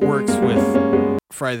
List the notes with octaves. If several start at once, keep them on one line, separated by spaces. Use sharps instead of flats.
G#3 B3
G3 A#3
G#3 B3
A#3 C#4
A#3 C#4
G#3 B3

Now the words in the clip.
works with Friday